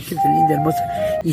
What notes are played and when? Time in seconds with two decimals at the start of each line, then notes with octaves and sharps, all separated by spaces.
0.17 G5
0.56 F5
0.87 F5
0.96 D#5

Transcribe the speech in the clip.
gente linda, hermosa. ¿Y